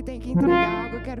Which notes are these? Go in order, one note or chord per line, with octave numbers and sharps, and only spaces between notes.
F3
C#4
F4